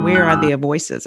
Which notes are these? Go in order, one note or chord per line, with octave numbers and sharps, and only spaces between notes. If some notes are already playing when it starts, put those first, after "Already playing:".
Already playing: G#2 E3 D#6
F#6
E6